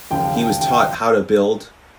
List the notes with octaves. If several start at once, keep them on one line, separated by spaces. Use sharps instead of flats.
E1 D#2 C#3 F3 G5
G5
G5